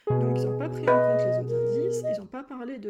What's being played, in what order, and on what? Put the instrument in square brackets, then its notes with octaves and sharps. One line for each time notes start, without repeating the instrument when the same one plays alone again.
[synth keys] B2 G#4
[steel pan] B4 [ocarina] D#5
[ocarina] A#4
D#5